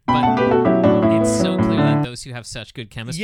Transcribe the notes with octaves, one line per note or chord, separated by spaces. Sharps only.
B2 G5 B5
A3 F#5 A5
G4 B4
B2 F#4 A4
F#3 E4 G4
A2 D4 F#4
A2 E4
B3
F#3
A2
D3